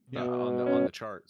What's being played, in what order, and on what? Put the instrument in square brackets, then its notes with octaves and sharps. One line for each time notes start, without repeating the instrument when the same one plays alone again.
[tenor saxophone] B2
[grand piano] C#4